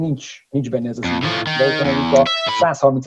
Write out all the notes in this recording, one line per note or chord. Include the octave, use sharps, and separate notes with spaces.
F2
A2 F3
D#3
E2
E5
A2 B5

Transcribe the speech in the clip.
nincs, nincs benne ez az ív, de hogyha mondjuk a 130